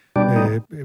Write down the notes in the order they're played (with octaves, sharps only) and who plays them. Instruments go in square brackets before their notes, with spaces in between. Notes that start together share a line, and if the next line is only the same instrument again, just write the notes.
[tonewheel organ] B2 G3 D4
D#4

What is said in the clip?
øh,